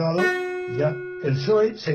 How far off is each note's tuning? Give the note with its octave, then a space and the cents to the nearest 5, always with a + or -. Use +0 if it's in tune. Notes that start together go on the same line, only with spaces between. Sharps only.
F#4 -30